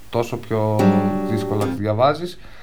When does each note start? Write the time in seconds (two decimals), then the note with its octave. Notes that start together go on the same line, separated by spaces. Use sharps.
0.79 F#3 G3 D4 G4
1.61 F2 F3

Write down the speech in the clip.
τόσο πιο δύσκολα να τη διαβάζεις